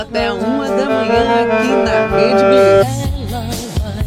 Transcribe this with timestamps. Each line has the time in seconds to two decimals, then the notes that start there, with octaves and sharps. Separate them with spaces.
0.12 A#3
0.39 A3
0.66 G3
0.87 A3
1.08 A#3
1.28 A#3
1.48 A3
1.69 G3
1.90 A3
2.11 G3
2.31 G3